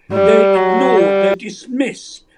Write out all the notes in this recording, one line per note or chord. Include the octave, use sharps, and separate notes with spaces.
G3
F#3
G3